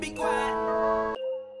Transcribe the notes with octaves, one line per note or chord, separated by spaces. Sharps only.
A3 E4 G#5
F#5
D#5
C#5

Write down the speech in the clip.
be quiet.